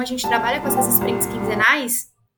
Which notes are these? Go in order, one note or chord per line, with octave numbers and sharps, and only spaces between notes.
C2 A5
A#2 G3
C2
A#2 G3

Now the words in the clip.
a gente trabalha com essas sprints quinzenais,